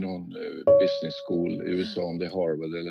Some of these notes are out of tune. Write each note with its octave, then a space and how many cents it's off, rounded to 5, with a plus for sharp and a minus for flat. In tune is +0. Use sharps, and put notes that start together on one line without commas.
C#5 +20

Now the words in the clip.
någon eh, business school i USA, om det är Harvard eller